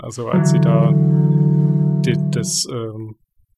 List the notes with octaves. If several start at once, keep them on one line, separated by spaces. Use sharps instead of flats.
D3 E3 F#3